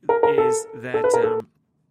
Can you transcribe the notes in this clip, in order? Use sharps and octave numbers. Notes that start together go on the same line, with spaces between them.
A#4
A#4
A4
A4
B4
A#4
A4